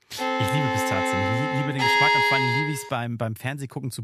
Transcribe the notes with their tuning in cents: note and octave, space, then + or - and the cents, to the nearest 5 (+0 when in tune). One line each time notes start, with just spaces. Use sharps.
C4 +0 A4 -25
G#4 +0 A#5 +10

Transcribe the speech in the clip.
Ich liebe Pistazien. Ich liebe den Geschmack und vor allen Dingen liebe ich es beim, beim Fernsehgucken zu